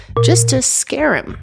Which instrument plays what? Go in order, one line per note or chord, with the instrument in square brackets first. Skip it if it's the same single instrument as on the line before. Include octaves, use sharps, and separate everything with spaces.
[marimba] A#2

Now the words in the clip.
just to scare him.